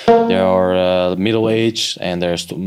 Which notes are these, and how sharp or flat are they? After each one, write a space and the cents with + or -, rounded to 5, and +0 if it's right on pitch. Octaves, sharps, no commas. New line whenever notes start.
A#3 -20